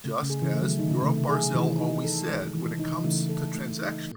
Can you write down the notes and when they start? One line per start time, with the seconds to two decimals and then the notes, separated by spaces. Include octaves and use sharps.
0.04 C#3 A3
0.23 C#3
0.30 G#4
0.42 C#3 E3
0.55 A3
0.61 D#3 F#3
0.79 D#3 D#4
0.91 C#3
1.03 C3 D#3 A3
1.29 G#4
1.54 C3 D#3 E3
1.79 D#4
2.04 A4
2.29 G#3
2.55 E3
2.79 D#4
3.04 C#3 E3 A3
3.29 A4
3.55 A3
3.80 D#4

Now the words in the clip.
just as as Yoram Barzel always said, when it comes to transaction